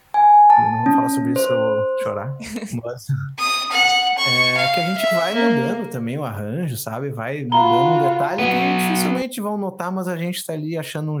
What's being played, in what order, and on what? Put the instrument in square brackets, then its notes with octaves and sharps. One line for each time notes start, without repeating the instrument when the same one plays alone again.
[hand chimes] G#5
A5
C#4
C5
[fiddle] D#6
F#5
C#6
F5
E5
A#3
[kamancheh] F4 F#4 [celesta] A#5 B5 G7
[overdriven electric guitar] F#3 B3